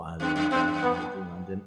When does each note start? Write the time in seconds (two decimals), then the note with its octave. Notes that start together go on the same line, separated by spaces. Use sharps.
0.20 F#2 C4
0.36 F#2
0.51 F#2 C4
0.81 B3